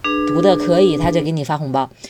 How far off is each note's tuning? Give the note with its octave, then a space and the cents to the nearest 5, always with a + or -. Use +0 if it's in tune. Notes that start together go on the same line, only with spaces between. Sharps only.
D4 +20 G#4 +0 B4 +0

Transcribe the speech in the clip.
读的可以，他就给你发红包。